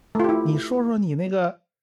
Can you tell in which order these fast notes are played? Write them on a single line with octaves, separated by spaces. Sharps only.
A3 F4 G4 E4